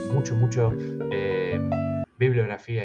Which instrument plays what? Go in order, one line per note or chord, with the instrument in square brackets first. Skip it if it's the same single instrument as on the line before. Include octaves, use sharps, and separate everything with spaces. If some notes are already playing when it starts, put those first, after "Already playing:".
Already playing: [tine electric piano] F#3 B3 E4 [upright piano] C#5
[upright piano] B4
[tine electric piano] D3 A#3 C#4 G4 A#4
[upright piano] A#4
B4
B4
[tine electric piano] G2 D3 A#3 C#4 [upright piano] D5
[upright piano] E5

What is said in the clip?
mucho, mucho bibliografía